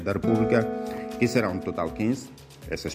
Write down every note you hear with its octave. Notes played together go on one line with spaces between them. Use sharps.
A3 B3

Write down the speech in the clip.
da República, que serão no total 15, essas